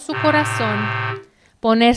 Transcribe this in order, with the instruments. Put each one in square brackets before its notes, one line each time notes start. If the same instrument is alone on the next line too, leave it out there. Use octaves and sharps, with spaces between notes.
[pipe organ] A2 C3